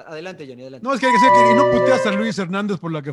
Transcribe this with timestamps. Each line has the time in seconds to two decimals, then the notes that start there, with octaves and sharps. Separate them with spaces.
1.03 B5
1.26 B2 D5
1.81 C5